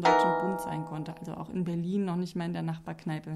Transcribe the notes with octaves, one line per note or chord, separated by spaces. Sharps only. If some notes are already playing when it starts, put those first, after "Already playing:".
E3 B3 D#4 A#4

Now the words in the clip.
deutschen Bund sein konnte. Also auch in Berlin noch nicht mal in der Nachbarkneipe.